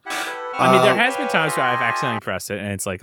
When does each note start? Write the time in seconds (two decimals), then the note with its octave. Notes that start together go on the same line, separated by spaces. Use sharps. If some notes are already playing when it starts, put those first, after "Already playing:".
0.06 E4 G4 F#5
0.27 A4 B4
0.53 C4 B4 F#5 A5 C#6 F6
1.05 G4 B4 C#5 F5 G5 G#5
1.47 F4 G4 A4 D#5 G#5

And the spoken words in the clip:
I mean, there Uh, has been times where I've accidentally pressed it, and it's like,